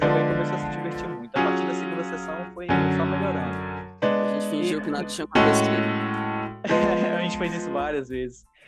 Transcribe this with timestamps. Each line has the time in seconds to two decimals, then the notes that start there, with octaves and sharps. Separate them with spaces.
0.01 D3 F3 G#3 B3 D4
1.36 F#3 C#4 F4 G#4
2.69 F#2 D3 F#3 C#4
4.02 G#3 B3 D4
5.35 A2 G#3 C#4 F#4 A4
6.70 F3 G#3 B3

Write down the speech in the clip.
jogar e começou a se divertir muito. A partir da segunda sessão foi só melhorando. A gente fingiu e... que nada tinha acontecido. a gente fez isso várias vezes.